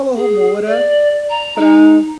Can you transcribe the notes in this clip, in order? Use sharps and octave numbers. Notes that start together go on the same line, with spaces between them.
G#4
D5
A#5
D#4